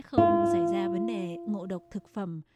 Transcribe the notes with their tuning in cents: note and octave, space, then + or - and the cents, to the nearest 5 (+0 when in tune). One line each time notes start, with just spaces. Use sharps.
F4 -35